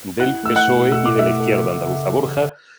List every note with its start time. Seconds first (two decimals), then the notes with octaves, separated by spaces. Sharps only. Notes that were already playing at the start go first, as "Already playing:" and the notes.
0.19 E4 F#5 F#6
0.43 A3 E6
0.56 F#5 F#6
0.68 B2
0.92 A3 E6
1.06 D6
1.16 E4 E5 E6
1.40 A4
1.64 C#3
1.88 C#3
2.11 E3